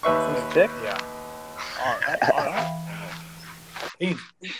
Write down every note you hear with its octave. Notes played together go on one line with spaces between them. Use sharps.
D#2 B4 E5 C#6
E3 E5 F5 G5 B5